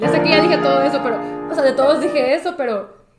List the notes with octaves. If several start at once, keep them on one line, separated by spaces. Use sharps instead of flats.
D3 F3 A#3 D5
A#4
G#4
F5
D#5
D5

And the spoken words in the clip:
Ya sé que ya dije todo eso, pero. O sea, de todos dije eso, pero.